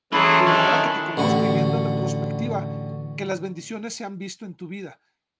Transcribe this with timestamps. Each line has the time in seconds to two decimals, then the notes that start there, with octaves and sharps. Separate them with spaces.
0.12 E3 F#3 C#4 E4 G#4 A4 B5 C6
0.47 D#3 D4
1.17 A1 D3 F#4 C#6